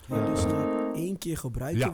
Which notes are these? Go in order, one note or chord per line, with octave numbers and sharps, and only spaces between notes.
A3 A#3 C4 D#4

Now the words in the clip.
Ja, dus na één keer gebruiken Ja.